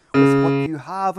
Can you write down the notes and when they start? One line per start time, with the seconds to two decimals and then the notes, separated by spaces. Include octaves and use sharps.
0.14 C#3